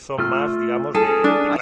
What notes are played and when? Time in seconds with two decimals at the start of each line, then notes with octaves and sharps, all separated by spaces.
0.18 A3 F4 F6
0.95 C#4 G#4 A4
1.24 D4